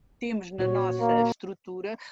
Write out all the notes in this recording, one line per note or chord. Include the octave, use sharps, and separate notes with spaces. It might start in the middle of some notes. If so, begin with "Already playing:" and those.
A#2 F#4 C#5
A#3